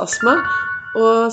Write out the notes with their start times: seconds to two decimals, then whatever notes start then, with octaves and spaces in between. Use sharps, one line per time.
0.13 A6
0.21 F6
0.29 F#6
0.37 C#6
0.45 F#6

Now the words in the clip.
astma. Og